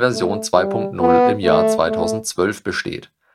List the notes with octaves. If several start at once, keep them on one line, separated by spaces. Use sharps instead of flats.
A3
G3
B3
A3
A3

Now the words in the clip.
Version 2.0 im Jahr 2012 besteht.